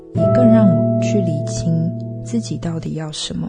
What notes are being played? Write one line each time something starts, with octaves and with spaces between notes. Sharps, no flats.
A#2 G3 A3 E5